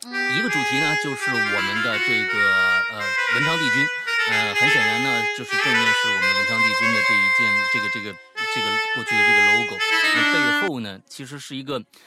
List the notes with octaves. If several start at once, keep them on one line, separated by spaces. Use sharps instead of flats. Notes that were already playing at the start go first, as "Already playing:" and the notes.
G4
G#4
G4
G4
F4
E4
F4
F#4
A#4
C5
B4
A#4
B4
A#4
A4
G#4
G#4
A4
G#4
G4
A4
B4
B4
C5
C5
C5
C5
C5
C#5
C5
A4
G#4
A4
E4
D#4
D4